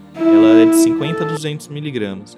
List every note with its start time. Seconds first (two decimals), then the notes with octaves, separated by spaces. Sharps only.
0.16 E4
1.01 A4